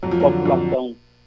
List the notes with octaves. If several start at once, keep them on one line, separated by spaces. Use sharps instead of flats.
F2 F#3
F3
D3 F#3
F2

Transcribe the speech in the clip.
população